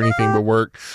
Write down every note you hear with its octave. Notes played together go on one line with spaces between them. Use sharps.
D#5
F5
G4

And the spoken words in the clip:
anything but work.